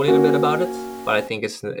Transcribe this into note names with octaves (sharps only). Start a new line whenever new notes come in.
A#3 C#4 F#4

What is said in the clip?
a little bit about it, but I think it's